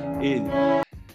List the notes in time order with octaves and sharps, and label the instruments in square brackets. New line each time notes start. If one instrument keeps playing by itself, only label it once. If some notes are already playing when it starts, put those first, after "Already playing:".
Already playing: [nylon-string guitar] E2 C#3 E3
[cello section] C#4 E4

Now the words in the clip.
ele.